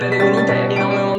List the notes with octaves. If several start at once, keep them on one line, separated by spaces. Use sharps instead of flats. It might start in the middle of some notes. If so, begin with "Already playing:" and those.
Already playing: B2 A6
B6
G3 C#4 A6
A6
B2 B6
G3 C#4 D7
D7